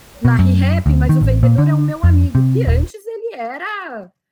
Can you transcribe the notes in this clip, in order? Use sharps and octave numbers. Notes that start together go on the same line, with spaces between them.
B2
F#2
D2
D#3
A1
A#2
D3
F2
C3
D#1